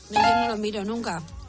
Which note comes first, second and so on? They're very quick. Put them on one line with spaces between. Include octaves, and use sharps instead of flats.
G#5 A5 F5